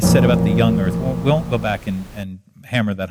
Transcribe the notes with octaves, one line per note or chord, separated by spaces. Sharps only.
A1 F2 A#2 A#3